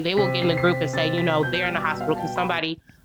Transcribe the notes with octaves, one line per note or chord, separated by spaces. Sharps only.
C3 B6
C3 C7
B6
C7
C3 B6
C3 A6
F3 B6
B2 G6
G6
F6
G3
D6
E6
B2
F5
A5
B2 G5
B5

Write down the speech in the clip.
They will get in a group and say, you know, they're in the hospital. Can somebody,